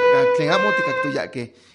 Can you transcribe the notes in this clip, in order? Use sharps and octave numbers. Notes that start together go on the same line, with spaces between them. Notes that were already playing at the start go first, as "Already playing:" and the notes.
Already playing: B4
C5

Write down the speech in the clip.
tlen amo tikaktoyakeh